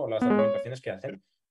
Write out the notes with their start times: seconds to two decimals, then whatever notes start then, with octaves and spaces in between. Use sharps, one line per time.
0.21 B3
0.30 G#3
0.39 C#5